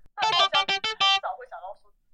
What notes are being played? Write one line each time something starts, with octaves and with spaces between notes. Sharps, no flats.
A4
F4
G4
G4
G4
A4
G4